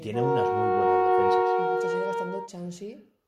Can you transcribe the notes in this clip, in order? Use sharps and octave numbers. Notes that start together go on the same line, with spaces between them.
F#4 A#4